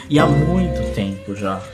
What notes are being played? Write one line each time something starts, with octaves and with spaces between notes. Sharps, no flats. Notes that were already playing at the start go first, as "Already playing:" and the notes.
C2 G#3 A#3 F4 C5 B6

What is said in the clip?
E há muito tempo já.